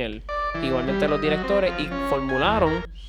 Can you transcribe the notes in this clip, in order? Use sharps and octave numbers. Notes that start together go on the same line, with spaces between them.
D5
E3
G3
D#5
F#3
C4
F3
C#4
G#5
E2
A#4